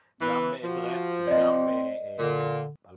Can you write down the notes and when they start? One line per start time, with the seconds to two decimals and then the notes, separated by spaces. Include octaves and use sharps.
0.21 E3 B3
0.63 F3 F#4
1.27 C4 D5 D#5
2.19 A#2 D3